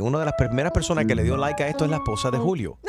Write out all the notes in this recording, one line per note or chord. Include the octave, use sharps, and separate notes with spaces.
E5
E4
A2
E2
D5
G#5
C#4
C#6
A#3